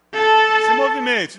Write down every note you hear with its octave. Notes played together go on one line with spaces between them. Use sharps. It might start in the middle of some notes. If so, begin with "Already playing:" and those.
A4 A5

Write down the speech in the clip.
Se movimente.